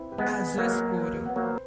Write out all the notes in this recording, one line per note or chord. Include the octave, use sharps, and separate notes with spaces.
G#3 B3
F#3 A#3
B3
F#3 A#3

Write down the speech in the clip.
azul escuro.